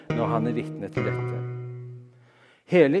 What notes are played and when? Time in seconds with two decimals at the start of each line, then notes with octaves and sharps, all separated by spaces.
0.10 D#3
0.97 B2